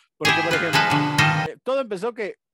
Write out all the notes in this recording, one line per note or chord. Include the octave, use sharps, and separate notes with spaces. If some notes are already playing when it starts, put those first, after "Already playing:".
E4 G4 G#4
F4 B4
F3 G#3 A4 B4
B2 D3
D#3 G3 F4 A4 D#5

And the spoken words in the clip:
Porque, por ejemplo, eh, todo empezó que,